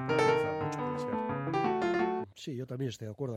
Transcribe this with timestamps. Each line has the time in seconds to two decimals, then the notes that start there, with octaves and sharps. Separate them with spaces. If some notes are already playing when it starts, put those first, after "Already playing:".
Already playing: C3
0.09 D#3 A#4
0.19 A4
0.26 D#3 A#4
0.44 D#3
0.61 D3
0.78 B3
0.95 B3
1.13 A3
1.29 C#3
1.47 E3
1.54 G4
1.64 A3 F#4
1.81 F#3 F4
1.94 F4
1.99 A3 F#4